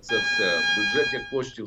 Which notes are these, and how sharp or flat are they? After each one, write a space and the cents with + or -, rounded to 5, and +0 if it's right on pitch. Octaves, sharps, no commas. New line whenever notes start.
G#5 -35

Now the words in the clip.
це все. В бюджеті коштів